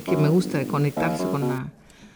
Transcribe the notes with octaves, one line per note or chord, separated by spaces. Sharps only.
F#2
G1
D#2
F#2
B2